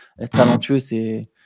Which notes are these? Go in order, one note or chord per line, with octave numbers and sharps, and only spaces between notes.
A2 E3 A3 C#4